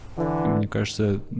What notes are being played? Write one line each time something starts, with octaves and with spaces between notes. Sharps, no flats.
D3 E3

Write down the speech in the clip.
Мне кажется,